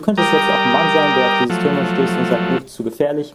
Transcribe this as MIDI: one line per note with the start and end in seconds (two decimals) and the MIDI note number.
0.18 1.44 55
0.18 1.44 70
0.18 1.44 79
0.18 1.44 82
0.18 1.44 86
0.18 1.44 87
1.50 2.58 53
1.50 2.58 54
1.50 2.58 57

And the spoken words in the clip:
könntest jetzt auch ein Mann sein, der auf dieses Thema stößt und sagt, uh, zu gefährlich,